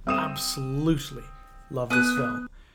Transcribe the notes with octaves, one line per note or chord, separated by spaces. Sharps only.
G3 C4 D#6 E7
B3 B4 D#6 F#6